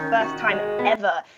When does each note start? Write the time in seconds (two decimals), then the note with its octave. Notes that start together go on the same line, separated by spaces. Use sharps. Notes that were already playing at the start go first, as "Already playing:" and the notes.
Already playing: D#3 C#4
0.20 F#4
0.49 G#3
0.79 B3